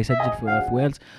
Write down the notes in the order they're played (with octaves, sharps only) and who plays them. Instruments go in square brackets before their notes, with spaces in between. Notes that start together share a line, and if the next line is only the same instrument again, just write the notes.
[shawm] E5
[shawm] D#5 [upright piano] G#5
[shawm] F5 [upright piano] F#5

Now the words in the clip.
يسجل في ويلز